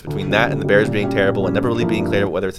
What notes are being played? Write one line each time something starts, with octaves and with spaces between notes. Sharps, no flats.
D2
C#3 G3
D2
C#3 G3
A#2
G3 C#4 G4
A#2
G3 C#4 G4
G2
F3 A#3 E4
G2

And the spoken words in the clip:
Between that and the Bears being terrible and never really being clear about whether it's